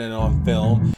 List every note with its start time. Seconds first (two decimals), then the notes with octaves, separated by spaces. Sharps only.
0.19 F1 B1 D3 G3
0.32 E2
0.46 F3
0.63 A2 A3
0.78 G2 B2 E3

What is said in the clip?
and on film